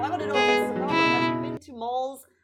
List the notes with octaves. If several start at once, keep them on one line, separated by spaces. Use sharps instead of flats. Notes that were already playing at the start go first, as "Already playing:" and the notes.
Already playing: G#2
G#3
B3 G#4
B3
G#3
F#3
C#3 E4
B2
B2